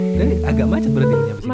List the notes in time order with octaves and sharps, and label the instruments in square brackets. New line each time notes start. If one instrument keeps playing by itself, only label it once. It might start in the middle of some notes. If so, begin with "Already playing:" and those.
Already playing: [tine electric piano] F#3 A4
D#2
A3
C#3
B4
A#4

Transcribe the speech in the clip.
Tapi agak macet berarti lo nyampe sini.